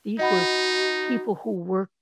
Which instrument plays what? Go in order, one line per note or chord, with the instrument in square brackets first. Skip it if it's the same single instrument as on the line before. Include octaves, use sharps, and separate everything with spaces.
[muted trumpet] D#4 [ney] F#4 [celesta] D#5 F#5 B5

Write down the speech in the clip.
These were people who worked